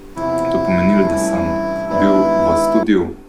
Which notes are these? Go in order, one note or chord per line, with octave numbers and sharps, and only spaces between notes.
E2 C3 F3 E4
G2 E3 A3 C#4
D#3 G#3 B3 D4 E4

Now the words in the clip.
To je pomenilo, da sem bil v studiu,